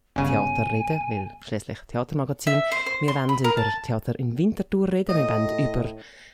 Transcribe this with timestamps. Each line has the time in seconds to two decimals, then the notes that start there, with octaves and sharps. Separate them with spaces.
0.16 G1 C#3 G#5
2.47 E5
2.72 C5
2.86 C5
3.08 C6
3.29 B5
3.44 A#4
3.57 A5
5.09 A2 D#5